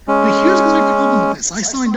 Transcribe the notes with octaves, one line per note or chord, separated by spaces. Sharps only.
G#3 C#4